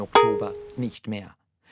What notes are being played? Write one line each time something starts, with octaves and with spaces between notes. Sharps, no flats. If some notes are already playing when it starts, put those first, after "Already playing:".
G#4 A#4